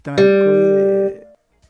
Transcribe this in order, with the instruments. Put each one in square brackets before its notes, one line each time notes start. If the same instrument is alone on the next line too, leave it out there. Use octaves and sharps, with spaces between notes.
[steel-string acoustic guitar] G3